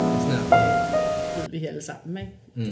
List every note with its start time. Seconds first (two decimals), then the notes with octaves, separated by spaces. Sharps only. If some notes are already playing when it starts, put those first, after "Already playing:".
Already playing: F3 G#3 B3 D4 E5
0.52 F5
0.93 D#5